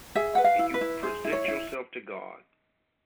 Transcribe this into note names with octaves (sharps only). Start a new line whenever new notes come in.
G#4 E5
B4 F#5
F5
E4
B4
E4
G#4 C5
E4
C#5
E4